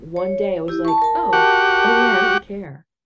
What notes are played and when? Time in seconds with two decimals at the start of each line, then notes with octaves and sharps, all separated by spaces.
0.16 C#5
0.68 E4 G4
0.85 A5 C#6
1.02 A#4 A5
1.33 F#4 G4 F#5